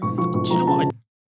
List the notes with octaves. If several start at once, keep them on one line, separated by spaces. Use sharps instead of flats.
E1 C#6
F3 C#6
E1 C#6
F3 A#5
C#3 A5